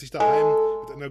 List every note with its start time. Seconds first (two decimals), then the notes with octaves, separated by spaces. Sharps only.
0.20 G#3 A4